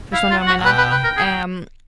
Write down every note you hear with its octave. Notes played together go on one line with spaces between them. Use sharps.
E4 F5
F4
F#5
F#4
B4 G5
B4
B4
A#4
G#4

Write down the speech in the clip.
Förstår ni vad jag menar? Ja. Ehm,